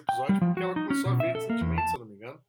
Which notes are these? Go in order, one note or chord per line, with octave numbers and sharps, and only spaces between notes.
G5
G3
F3
F#4
D#4
C#4
B2
E5
A4
A#3
E2
A5